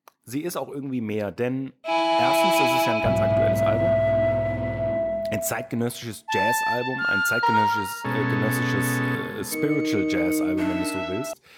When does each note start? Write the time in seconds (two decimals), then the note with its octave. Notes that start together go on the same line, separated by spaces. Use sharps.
1.86 E4 G#5
3.04 B1 G#2 F#3 E5
6.28 A5
6.98 F6
7.43 A#5 F6
8.05 B2 G#3 C#4 A4
9.52 D#3 C#7
10.59 D4 E5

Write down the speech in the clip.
sie ist auch irgendwie mehr, denn erstens, das ist ja ein ganz aktuelles Album ein zeitgenössisches Jazz-Album, ein zeitgenössisches äh, genössisches, äh, Spiritual Jazz-Album, wenn du es so willst.